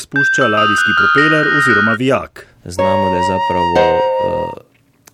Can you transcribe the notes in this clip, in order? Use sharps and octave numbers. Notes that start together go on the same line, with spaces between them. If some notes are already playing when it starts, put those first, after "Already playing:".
G6
E6
D#6
F#6
F6
A#6
F#6
F#6
C#5 A#5
C5 D#5 F#5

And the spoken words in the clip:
spušča ladijski propeler oziroma vijak. Znamo, da je zapravo uh,